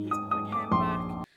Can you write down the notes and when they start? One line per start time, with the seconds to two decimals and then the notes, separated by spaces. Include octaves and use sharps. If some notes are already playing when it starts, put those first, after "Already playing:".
Already playing: G#2
0.11 D#6
0.31 G#2 D#6
0.52 D6
0.71 A#1 C6